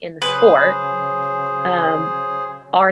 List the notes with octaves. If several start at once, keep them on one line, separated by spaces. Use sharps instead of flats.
C#3 F#3 G#4 B4 C5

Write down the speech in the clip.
in the sport um, are